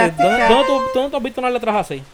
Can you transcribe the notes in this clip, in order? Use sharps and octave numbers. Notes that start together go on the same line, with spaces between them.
F5
F#5
D5
A#5
C5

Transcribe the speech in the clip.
Has- ¿Dónde, has- dónde tú, dónde tú has visto unas letras así?